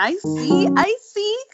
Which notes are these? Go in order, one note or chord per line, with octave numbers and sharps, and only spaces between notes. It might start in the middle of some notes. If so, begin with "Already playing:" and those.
D#3
F#3 C#4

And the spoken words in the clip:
I see, I see.